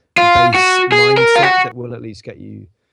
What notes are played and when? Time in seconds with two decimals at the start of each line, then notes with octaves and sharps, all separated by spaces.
0.18 F4
0.54 F#4
0.92 G#4
1.18 A#4
1.36 F4
1.43 F#4